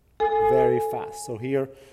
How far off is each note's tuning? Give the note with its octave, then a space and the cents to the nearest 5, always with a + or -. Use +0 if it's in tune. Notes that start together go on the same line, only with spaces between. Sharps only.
A4 +0 G#5 +0